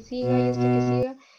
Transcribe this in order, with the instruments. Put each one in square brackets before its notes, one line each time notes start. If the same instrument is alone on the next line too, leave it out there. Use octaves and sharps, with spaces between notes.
[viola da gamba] B2
B2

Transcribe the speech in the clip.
siga y hasta que siga